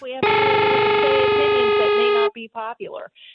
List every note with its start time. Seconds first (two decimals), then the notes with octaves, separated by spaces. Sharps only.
0.23 G#4 A4